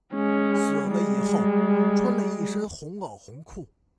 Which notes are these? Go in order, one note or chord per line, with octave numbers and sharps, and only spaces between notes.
G#3 C#4
G3 G#3